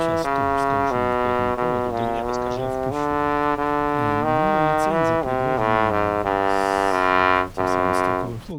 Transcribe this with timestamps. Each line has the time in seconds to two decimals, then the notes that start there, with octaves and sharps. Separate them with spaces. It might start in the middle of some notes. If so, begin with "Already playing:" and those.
Already playing: E3
0.24 C#3
0.91 B2
1.57 B2
1.91 A#2
2.24 B2
2.57 C3
2.91 D3
3.58 D3
4.24 D#3
4.91 E3
5.24 C3
5.58 A2
5.90 G#2
6.24 G2
6.91 F#2
7.58 F#2